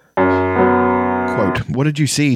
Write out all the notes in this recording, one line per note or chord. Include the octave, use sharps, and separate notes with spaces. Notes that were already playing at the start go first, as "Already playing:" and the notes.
F#2
F#3 B3